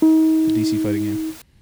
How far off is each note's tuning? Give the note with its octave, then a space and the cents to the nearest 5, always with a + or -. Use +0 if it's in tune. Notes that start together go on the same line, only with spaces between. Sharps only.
D#4 +35